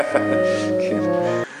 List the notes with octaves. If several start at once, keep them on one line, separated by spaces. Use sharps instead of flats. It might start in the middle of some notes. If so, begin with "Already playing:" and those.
Already playing: D#5
G#2
F#3
G#2
F#3
G#2
D#5
F3 C#5
A#2
D#5